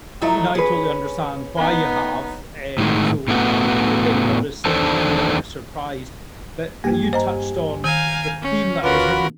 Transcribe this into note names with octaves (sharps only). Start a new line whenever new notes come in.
F#3 A3 D#4 E4
C#4 G#4 B4
B3 D#4
A2 D#3 G#3
A2 A3 B3 F#4
E2 D#3 D4 A4 C5 A5
G2 A#3 G4 G#5
C5 D#5 A#5
D#3 F5 G#5 A#5 G6
C#4
D2 C#4 F4 F#4 A#4 B4 B5 D6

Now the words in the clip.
I mean I totally understand why you have. Um, so you know, but you're very modest, saying that you're surprised. But, but you touched on the theme that I was hoping